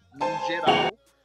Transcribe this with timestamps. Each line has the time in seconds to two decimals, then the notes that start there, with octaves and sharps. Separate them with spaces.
0.21 C5 G#5 A5
0.66 F#1 E2 F#4 F#5 F7